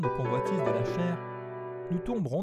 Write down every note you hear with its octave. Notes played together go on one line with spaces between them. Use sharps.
B2 G4 B4
G3 A4 C#5
B4
G3 A4 C#5
E5
B2 B4 D5
B2